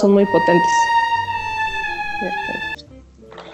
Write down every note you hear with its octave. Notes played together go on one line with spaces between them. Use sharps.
A#5
A5
G#5
A5